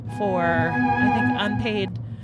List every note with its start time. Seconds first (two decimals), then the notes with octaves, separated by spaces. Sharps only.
0.10 B3 G#5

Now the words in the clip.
for i think unpaid